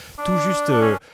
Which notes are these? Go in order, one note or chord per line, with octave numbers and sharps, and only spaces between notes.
D4
D4
C#4